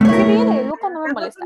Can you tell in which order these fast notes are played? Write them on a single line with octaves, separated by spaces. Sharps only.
A3 C#5 E4 A#4